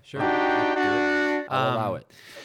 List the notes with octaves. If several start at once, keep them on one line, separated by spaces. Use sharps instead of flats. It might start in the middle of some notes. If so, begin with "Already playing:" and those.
D4 D#4 F#4 G4 G5
D4 F#4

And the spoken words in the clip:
Sure. I'll, I'll do it. I'll allow Um, it.